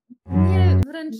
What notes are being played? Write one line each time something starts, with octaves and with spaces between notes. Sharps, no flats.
F#2